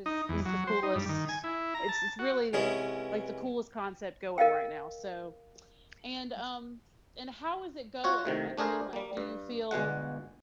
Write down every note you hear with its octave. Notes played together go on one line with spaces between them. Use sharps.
D#4
E2
F#3
C5
D#4
G2
D#3
G#5
E4
A#5
A5
F#4
C2 E3 G#3 C#4 D#6
A#4 D#5 F5 G5
F4 F#4 C#5 F#5
A2 C3 D#3
A3 D4 G#4 A#4 C5
G3 A#3
G2
G1 B2 G#3 F#5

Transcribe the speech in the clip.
is it's the coolest. It's it's really like the coolest concept going right now. So and um and how is it going? Like I mean like do you feel